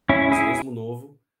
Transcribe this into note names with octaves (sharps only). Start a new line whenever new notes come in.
C#4 E4
E4 G#4